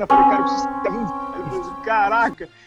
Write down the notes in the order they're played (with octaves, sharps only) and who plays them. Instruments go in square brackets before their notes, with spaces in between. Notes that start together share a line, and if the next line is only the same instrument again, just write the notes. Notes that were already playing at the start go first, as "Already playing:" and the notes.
[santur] C4 C#4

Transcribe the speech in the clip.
Eu falei, cara, eu preciso um... Ele falou assim, caraca.